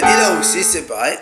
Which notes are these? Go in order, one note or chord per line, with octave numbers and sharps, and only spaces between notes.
A3 G#4 F#5 G5 A5